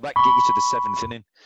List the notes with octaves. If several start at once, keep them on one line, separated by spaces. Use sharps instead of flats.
B5 C#6